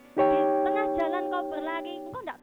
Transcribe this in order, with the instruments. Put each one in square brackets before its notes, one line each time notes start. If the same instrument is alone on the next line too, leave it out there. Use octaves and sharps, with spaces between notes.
[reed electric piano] D#4 G4 C#5 G5